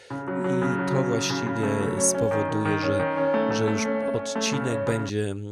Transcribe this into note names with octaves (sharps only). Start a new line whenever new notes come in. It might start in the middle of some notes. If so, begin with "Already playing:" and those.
C#3
F#3
F#3
C#3
F#3
C#3
F#3
C#3
C#3
A3
F#3
C#4
C#4
D#3
D#3
D#3
C#4
D#3
C#4
A3
A3
A3
C#4
C#4
C#4
A3
C#3
C#4
C#3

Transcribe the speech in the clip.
I to właściwie spowoduje, że, że już odcinek będzie